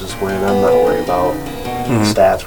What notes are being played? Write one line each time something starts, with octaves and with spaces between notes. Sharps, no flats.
A#2
A#2
B3
A#2
D#4
C#3
E2
A#3
B2
B2